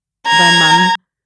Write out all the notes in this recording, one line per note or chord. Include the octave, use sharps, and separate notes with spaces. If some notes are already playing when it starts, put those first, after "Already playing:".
A#5 G#6